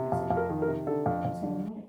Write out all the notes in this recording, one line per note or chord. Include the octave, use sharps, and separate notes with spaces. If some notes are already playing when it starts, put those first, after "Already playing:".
Already playing: C3
F2
F2
A#4
D#3
A#4
C3
D3 A4
F2
F2
D3